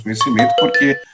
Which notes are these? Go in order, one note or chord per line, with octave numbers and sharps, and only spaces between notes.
C#6
F5
B4
A6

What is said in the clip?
conhecimento, porque